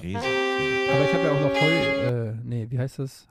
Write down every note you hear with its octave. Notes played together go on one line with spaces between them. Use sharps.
A#3
C4 G4
C#4
G#4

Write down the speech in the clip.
Gräser, Gräser. Aber ich habe ja auch noch Heu, äh, nee, wie heißt das?